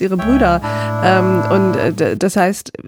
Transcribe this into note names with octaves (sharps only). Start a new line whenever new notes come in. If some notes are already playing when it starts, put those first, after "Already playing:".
C#2 G#3 C#5 E5 G5
A2 D4 E4